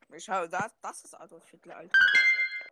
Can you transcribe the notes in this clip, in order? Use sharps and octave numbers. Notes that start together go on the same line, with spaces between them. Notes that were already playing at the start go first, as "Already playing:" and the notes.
G6
F#6
G#6
C7